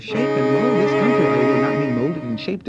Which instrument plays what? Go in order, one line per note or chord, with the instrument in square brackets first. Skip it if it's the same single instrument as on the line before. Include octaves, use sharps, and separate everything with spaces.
[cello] C#3 D#4 [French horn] G#4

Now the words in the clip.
shape and mold this country, or it will not be molded and shaped